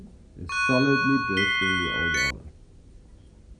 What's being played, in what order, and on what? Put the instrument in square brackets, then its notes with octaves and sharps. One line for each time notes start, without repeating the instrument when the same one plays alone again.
[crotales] C#6 F#6
[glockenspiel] B6 C7 G7
[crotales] F#6
[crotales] A6 B6 [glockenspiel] C#7